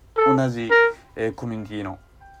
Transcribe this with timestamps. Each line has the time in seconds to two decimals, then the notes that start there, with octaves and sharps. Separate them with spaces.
0.17 A4
0.70 A#4